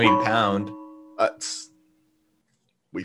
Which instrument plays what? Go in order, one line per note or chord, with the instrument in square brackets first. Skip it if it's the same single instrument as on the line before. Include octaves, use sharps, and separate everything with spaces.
[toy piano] D#4 C#5 B5 C#6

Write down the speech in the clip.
mean, Pound. Uh, we